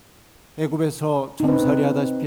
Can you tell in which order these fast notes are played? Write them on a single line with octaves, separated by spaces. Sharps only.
D#4 C4 B4